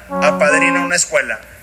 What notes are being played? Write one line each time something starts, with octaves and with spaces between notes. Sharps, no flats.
F#3 C#4
C#4 C5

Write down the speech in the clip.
Apadrina una escuela.